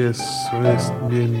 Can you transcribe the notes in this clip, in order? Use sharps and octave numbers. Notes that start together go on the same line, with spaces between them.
G5
A2 C3 F3 D5 E5